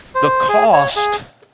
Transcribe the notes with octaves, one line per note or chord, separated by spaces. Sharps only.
C5
G#4
C#5
G#4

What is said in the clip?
the cost